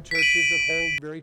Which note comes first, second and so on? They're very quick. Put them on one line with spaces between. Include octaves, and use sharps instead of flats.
B6 D7 D#7 F#7